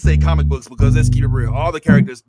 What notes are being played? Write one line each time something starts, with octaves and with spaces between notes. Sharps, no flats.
D2
G1 B2
C3 F3 G3 A#3